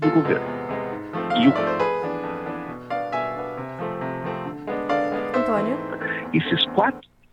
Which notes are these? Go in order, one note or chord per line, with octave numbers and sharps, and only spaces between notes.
E2 F4 A4
C3 G#3 B3
E2
C3 G#3 B3
G#2
F3 A3 C4
G#2 F5
E5
F3 A3 C4 D5
C5
F2 G#4 B4
E3 B3 D4
F2
E3 B3 D4
B2
B3 D4 D5 F5
B2 E5 G#5
B3 D4
C3
F3 A3 C4
C3
F3 A3 C4
D3
G#3 B3 D4
D3 D5 F5
G#3 B3 D4
G#2 C5 E5
E3 A3 C4
G#2
E3 A3 C4
E2
D3 A3 C4
E2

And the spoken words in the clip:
do governo. E o Antônio? Esses quatro.